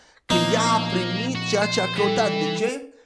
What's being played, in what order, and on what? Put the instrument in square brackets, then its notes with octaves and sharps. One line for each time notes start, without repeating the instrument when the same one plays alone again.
[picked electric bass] A#2 F3 B3 [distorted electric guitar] A#3 [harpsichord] D#4
[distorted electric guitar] F#4
C5
[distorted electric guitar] E3 [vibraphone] G3 A4 G5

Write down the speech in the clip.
că ea a primit ceea ce a căutat. De ce?